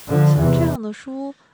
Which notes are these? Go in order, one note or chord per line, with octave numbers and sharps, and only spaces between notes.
D3 F3
E2 C3 E3